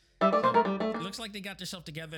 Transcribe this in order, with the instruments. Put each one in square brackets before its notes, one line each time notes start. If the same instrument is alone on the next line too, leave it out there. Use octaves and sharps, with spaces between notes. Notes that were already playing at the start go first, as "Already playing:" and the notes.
[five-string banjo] G3 [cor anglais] E5
[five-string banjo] A3 [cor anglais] D5
[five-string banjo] A#3 [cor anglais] C5
[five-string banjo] A3 [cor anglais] A#4
[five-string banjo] G3
A3
A#3